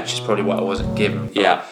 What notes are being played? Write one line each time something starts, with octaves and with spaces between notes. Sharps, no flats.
B2
A3
A2 C#3 F#3